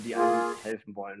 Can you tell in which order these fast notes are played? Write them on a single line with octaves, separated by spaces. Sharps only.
A#3 F4 G#4